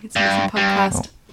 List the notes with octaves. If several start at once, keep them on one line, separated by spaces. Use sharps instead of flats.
G2
G2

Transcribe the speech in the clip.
Jetzt ein bisschen Podcast.